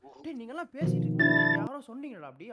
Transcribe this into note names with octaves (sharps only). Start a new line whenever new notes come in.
B2 D#3 F3
D4 E4 A6